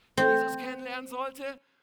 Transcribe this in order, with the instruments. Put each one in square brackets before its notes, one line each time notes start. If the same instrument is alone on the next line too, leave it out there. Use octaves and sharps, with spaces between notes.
[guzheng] C4